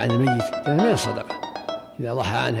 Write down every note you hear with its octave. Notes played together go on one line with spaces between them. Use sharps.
C#5
F#5
E5
E5
F#5
F#3 B3 D#4 A#5
B5
B5
A#5
G#5
E5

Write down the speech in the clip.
عن الميت لأنها من الصدقة. إذا ضحى عنها